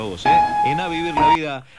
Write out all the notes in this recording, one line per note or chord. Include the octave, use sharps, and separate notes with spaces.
G#5
A#5